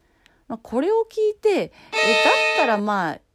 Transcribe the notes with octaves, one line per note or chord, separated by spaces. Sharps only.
A4 D#5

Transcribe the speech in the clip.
まあ、これを聞いてえだったらまあ